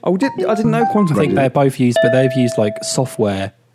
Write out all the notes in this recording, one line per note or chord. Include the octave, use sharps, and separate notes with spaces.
A#5
F#4
F5
D#3
G5
C6
C#6
F4
E5